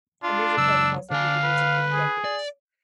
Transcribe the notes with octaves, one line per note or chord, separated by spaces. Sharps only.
D4 F4
C#2 F#2 E6
D3 D4 F5 G#5
B4
G#4
D5